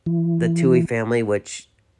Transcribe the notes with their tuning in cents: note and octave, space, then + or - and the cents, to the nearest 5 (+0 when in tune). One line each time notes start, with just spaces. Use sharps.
E3 +30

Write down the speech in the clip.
the Tuohy family, which